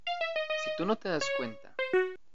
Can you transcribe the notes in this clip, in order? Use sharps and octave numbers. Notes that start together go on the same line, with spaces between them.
F5
E5
D#5
D#5
C#5
C5
F#4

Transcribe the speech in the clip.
Si tú no te das cuenta